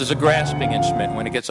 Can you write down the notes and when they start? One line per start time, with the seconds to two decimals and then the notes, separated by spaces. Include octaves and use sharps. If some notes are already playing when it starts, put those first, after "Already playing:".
Already playing: E1
0.09 D2 D3
0.26 E1 F#5
0.43 D2 D3
0.60 A1 F5
0.78 F3